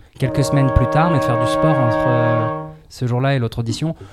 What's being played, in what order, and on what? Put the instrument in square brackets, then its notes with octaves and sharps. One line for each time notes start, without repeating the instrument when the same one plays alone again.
[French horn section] D#3 C#5